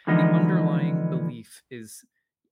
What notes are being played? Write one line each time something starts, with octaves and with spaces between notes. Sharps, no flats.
D3 E3 F3 G#3 B3 D#4